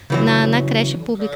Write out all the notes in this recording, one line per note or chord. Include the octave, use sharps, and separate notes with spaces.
C#3 E3 F#3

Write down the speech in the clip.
na, na creche No pública.